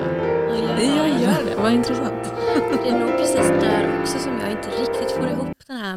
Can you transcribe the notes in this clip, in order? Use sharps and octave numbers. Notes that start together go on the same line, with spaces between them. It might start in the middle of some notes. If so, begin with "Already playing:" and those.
Already playing: G1 F2 E3 G3 A4 C5
A4
G4 A#4
E4
D4 F4
D4
D4
F4 A4
A#4 D5
A#1 A#2 F3 A4 C5
G4 A#4
E4 G4
A#4
F4 A4
A4
E4 G4
D4 F4
C4 E4
D4
A1 G2 F3 D4 F4
E4 G4
F4 A4
G4 A#4
A4 C5
E2 D3 G3 E4
D4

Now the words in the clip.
Ja, Ja, jag, Jag gör det, vad intressant. För det är nog precis där också som jag inte riktigt får ihop den här